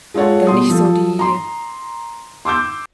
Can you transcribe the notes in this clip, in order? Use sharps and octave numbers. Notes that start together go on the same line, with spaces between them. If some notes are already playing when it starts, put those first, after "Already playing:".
G#3 F4 A4 C#5 F#5
B2 G3 C6 D#6
F3 A4
A#5 C6
C6 D6 E6 G6